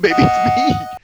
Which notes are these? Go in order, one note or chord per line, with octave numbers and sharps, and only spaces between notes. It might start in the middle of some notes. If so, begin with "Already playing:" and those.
D#5 F#5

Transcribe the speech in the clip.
Maybe it's me.